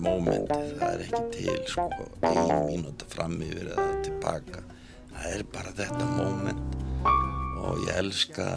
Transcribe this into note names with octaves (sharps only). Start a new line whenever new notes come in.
E4
G1
D3
F4
A#3
C5
F3
G5
E2
E2
D2
G4
B2 D4
C2
C#6 D6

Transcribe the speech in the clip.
mómentið. Það er ekki til sko ein mínúta fram yfir eða tilbaka. Það er bara þetta móment og ég elska